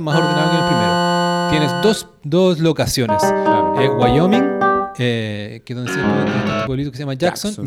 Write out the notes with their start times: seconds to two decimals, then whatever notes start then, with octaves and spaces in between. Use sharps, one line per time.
0.11 F3 F#6
3.09 D#4
3.23 G3
3.46 D#4
3.77 C#3
4.02 B3
4.33 G3
4.61 G4
5.88 F#2
6.04 G#2
6.27 E2 G3
6.47 C#5 E5